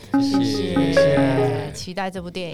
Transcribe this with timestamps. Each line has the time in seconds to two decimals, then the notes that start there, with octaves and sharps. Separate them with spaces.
0.14 C#4
0.34 C#4
0.54 G#4
0.76 C#4
0.97 G#4 C#5
1.17 C#4
1.38 G#4